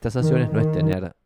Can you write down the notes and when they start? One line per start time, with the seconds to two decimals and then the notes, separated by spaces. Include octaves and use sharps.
0.21 D#3
0.52 D#3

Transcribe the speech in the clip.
tasaciones no es tener,